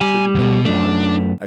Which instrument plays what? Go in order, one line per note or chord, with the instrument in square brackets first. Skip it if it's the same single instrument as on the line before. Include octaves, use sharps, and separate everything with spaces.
[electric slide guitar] G3 [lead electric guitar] G#5
[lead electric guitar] E2 B2
[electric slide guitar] F#2 A3 [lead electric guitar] D4